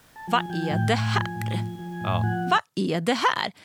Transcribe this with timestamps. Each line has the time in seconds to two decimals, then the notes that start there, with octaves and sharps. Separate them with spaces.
0.16 A5
0.27 F3 G#5
0.50 F3 G5
0.63 G#5
0.70 A2 G5
0.93 A2 G#5
1.14 F3
1.36 A2
1.58 F3
1.79 F3
2.01 A2
2.23 F3 F#5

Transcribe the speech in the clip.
vad är det här? Ja. Vad är det här?